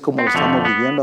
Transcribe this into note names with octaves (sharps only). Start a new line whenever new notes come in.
C4
B3
F2 D3 F3 A3
B3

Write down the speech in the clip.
como lo estamos viviendo,